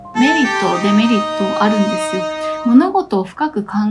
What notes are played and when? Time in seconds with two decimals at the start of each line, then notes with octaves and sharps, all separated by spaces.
0.15 A4 A5
0.44 G4 G5
0.72 D#4 D#5
1.02 D#4 D#5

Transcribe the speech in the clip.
メリットデメリットあるんですよ。物事を深く考